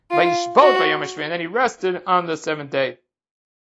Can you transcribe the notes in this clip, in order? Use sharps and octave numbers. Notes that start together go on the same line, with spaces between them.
F4
F#4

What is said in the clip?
Vayishbot Bayom Hashvi, and then he rested on the seventh day.